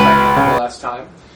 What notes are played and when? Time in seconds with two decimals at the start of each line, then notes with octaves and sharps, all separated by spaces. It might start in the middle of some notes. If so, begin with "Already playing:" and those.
Already playing: C#2 B4
0.36 C#3